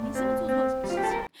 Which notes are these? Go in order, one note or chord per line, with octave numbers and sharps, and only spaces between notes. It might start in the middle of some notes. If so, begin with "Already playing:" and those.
Already playing: A2 D5
C4
C4
G3
F4
G4
A4
A#4